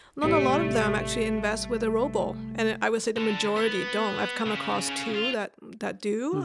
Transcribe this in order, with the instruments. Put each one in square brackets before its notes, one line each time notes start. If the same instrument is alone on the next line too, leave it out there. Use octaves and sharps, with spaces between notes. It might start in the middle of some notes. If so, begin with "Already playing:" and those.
[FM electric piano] A1 C3 G3 [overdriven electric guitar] A3
[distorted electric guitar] D3
B3
C#3
C#3
F4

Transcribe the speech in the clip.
not a lot of them actually invest with a robo. And I would say the majority don't. I've come across two that that do.